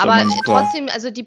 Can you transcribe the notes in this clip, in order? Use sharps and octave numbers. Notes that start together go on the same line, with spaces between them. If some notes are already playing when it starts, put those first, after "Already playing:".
D6
G#5
A5
G6
G#5